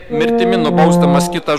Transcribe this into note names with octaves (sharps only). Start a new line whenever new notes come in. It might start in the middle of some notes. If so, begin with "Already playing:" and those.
A#3
F3